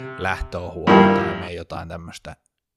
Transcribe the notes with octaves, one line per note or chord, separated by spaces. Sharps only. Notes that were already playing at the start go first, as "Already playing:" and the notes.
Already playing: C3
G2 F3 A#3 E4 G4